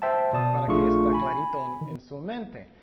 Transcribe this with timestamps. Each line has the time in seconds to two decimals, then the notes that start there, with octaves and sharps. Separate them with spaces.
0.02 C5 E5 G5 A5
0.33 B2 D5 A5 D#6
0.67 A#1 A3 D4 F4 G#4 C#6
1.13 G#5 B5
1.81 D#3